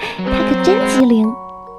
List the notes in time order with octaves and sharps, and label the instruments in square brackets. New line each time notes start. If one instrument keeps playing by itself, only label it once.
[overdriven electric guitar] F#3
[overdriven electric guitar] G3 [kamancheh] C4
[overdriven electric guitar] G#3
F#3
G3
G#3